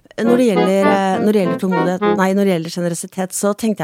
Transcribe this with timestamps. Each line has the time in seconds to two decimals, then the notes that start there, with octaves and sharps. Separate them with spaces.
0.23 D#3 G3 A#3 C#4 F4
0.52 G#3 B3 D#4 G#4
0.82 B2 F#3 A3 D4
1.12 G#2 F3 A#3
1.42 B2 F#3 A3 C4
1.72 G3 C4 D#4 F#4 A#4
2.02 G#2 F3 G#3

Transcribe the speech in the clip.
når det gjelder, eh, når det gjelder tålmodighet Nei, når det gjelder sjenerøsitet, så tenkte